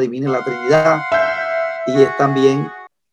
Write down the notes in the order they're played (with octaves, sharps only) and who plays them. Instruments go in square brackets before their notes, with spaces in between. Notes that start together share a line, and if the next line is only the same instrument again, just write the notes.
[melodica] F5 F#5 C6
[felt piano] E5 G6
[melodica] F#4 G#4 F#5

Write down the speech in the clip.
divina en la Trinidad y es también,